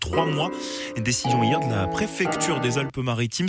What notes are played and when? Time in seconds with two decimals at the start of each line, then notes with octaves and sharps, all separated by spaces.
0.13 F#3 C4 D4 F4 A4 C5
1.25 E3 B3 C#4 A4 G#5
2.25 A#2 D#3 E3 D4 D#4 G4